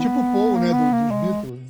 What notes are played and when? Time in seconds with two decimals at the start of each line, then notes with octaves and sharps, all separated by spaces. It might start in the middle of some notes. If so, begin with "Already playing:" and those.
Already playing: B3
0.55 A#3
0.73 B3
0.92 A#3
1.11 G#3